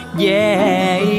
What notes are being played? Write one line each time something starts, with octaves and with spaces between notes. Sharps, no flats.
E4 D#5
E4
A3 C4 C#4 F#4 E5
F3
F3 F#3 G#4 A4